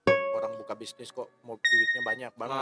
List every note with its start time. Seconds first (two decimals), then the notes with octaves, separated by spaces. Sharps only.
0.07 C#5
1.65 A#6